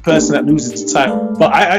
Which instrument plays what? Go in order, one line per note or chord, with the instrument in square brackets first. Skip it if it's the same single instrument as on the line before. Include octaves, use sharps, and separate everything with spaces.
[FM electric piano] A3 A#3 D4 D#4 G4
G#3 A3 A4 B4 D5 F5